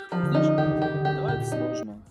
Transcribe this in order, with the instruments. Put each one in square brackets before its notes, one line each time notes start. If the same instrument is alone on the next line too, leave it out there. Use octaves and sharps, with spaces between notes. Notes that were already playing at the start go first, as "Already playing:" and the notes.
Already playing: [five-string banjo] G4
F3
[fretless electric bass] D3
[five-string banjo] D#4
[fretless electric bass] D#3 [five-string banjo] G4
[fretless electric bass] D3
D#3
[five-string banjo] G4
[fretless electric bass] D3
[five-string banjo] G4
[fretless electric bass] A#2 [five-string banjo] G4
[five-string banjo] D#4